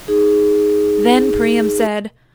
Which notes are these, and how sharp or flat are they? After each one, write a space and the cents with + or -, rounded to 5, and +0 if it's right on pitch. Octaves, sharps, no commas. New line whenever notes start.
D#4 +0 G#4 +0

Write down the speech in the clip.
Then Priam said,